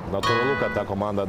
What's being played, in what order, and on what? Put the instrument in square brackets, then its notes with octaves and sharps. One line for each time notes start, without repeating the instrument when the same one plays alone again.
[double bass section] A2 [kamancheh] B4 [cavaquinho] C#5 [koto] D#5 G#5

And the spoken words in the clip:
natūralu, kad ta komanda